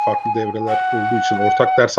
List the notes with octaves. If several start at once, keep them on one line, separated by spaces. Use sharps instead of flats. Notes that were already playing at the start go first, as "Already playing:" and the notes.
Already playing: G#5
F#5